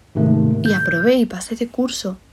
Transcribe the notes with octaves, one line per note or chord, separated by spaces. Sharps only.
G#2 C3 D#3 A3 A#3
G6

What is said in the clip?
y aprobé y pasé de curso.